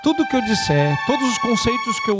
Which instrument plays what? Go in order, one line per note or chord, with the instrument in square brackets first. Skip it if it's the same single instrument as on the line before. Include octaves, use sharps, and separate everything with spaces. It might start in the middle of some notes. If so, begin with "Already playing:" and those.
Already playing: [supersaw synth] G5
A5
C#6
C#6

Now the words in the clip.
tudo que eu disser, todos os conceitos que eu